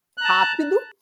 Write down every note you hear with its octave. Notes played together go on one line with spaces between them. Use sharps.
A5 A#5 F#6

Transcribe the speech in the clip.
rápido,